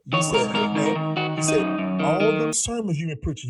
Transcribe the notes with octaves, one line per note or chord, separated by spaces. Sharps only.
D#3 C#5
G#2 A#4
G#2 A#4
D#3
A#4
D#3
D#3 F#4
D#3
D#4
F#2
F#2
D#3
D#3